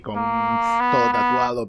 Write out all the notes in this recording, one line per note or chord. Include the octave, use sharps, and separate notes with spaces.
A#3
B3
B3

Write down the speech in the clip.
con todo tatuado,